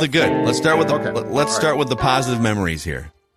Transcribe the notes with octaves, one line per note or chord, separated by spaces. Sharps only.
C3 D#3 A3
A2 G3 G#5
A3 C#5
F4 F#4 C#5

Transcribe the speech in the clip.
with the good. Let's start with the okay. let's All start right. with the positive memories here.